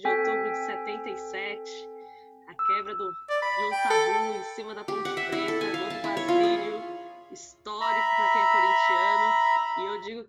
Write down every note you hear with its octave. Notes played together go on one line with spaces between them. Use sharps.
C4 A4 G5 G#5 B6
E6
D5
B5
G5
A4
G4
F#5
E5
E4
A4
G#5
F5
A5
E4
C#5
F4
G#4
E5 A#5 B5